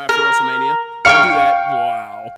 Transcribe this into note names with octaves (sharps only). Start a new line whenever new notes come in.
A#4
F5 G5 C#6 F6 C#7